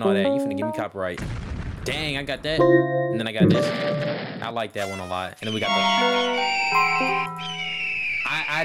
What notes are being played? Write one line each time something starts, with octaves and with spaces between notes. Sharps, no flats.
G3
C#4
D#4
C#3 E4 F4 C5 A#6
G#2 D3 D#3 F3 F#3
D5
G3 E5 F5 A#5 C#6
B3 B4
G5 A#5 D7
C6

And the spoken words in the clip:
all that. You finna give me copyright. Dang, I got that. And then I got this. I like that one a lot. And then we got the I,